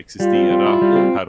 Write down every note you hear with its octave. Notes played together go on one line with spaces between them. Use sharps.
G3 F4
C4
G3
E4
G3
C4